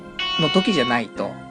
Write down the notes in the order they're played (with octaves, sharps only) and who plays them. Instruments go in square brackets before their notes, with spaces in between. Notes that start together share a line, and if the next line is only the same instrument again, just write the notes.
[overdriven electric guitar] F#4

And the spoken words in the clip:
の時じゃないと、